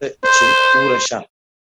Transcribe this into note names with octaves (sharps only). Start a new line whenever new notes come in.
C5